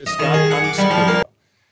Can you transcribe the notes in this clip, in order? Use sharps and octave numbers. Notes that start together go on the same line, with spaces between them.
D#5
D#3
G#4
F#5
D6
G3
F3
A#3